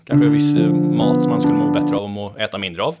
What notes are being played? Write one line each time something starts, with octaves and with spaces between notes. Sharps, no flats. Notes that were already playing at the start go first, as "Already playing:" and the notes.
D3
F3
B3
D4